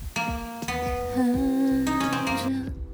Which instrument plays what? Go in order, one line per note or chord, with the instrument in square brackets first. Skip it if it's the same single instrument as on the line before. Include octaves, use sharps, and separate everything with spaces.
[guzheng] A#3
B3
D#4
C#4
C4
A#3